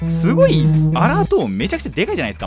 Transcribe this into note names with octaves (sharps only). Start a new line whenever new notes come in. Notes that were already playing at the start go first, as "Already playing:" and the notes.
E3
D#3
E3